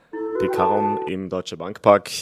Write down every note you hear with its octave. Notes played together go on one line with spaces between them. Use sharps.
E4 A4
A4
F#4 B4
G4 G5
A4 A5
A5